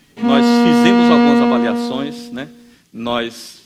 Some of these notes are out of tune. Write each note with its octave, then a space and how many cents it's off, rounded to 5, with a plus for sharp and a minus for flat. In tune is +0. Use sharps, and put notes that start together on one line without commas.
A#3 +35